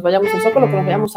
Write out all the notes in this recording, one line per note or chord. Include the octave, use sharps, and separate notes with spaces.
A4
D3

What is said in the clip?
vayamos al Zócalo, que nos vayamos